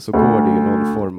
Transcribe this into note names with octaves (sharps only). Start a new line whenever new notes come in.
D2